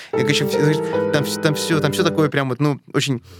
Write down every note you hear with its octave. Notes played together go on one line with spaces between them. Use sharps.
G#2 A4
G3
A#4
E3
G#2 B4
G#2
G3
G2
G3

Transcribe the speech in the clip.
Я, короче, там, там, все, там все такое прям вот, ну, очень